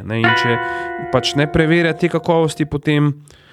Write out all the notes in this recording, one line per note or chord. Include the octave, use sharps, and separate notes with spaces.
F4 F#4 B4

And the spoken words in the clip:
ne? Če pač ne preverja te kakovosti, potem